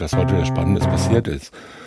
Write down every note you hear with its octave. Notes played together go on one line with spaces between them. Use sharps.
C3
F#2 C3